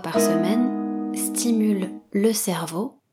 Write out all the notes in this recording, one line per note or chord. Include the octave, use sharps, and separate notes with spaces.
G#3 B3 D#4 E4 A#4 E5